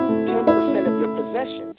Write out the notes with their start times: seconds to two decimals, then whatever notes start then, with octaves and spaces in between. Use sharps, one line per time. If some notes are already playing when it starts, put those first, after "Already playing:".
Already playing: C4 E4 F#4
0.09 A3
0.28 F#4
0.47 A3 E4
0.67 C#4
0.86 A3